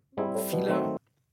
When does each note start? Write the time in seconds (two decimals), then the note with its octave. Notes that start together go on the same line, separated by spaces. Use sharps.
0.17 G#2 G3 C4 E4
0.35 A2
0.52 B2
0.68 D#3 F#3 A3 C4